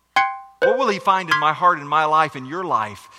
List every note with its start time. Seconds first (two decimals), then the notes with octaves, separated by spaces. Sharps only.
0.16 G5 C6 F#6 G#6 C7 C#7
0.62 B4 C5
1.31 C6 D6 F6 G#6 B6